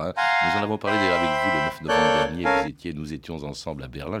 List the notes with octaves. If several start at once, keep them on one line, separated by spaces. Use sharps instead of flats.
F5 F#5 G#5 A#5 C6
C5 E5 G5 B5
A#3 A4 C#5 D5 F#6 G6
C#4 A4 A#4 F5 G#5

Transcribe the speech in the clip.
Hein. Nous en avons parlé d'ailleurs avec vous le 9 novembre dernier. Vous étiez, nous étions ensemble à Berlin.